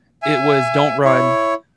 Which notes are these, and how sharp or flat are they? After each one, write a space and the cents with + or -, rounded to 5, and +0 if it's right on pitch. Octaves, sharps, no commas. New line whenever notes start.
E5 +30 G#5 -10
E4 +10 C#5 +0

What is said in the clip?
it was don't run,